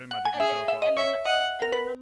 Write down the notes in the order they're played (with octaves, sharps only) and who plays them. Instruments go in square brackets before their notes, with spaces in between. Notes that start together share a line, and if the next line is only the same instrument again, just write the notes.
[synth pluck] F#5
G#5
[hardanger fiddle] G#4 [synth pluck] E5
[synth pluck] E5
D#5
[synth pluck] C#5 [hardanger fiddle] E5
[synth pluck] D#5 [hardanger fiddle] F#5
[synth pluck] A#4
B4